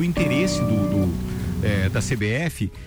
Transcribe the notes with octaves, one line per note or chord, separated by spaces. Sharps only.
F#2 B2 D#3 F#3 D4 D5
F2